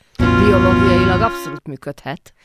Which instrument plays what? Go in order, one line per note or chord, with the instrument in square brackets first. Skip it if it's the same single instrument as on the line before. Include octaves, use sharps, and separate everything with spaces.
[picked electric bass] A1 E2 G2 [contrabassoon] B2 [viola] C#4 F4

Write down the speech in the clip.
Tehát biológiailag abszolút működhet.